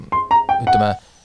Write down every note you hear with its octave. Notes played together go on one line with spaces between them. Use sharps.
C6
A#5
G5
F#5